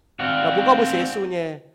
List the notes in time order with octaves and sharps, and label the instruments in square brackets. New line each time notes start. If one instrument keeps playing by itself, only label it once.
[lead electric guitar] C4 F#4 [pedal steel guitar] D5 F5